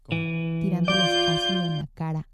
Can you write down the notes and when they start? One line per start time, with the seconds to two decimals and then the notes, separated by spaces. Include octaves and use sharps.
0.12 E3
0.88 F4 D5 G6